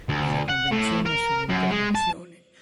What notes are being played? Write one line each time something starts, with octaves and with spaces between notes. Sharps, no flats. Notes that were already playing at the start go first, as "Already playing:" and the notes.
D2
F#5
A2
A#4
F#2
G#3
A5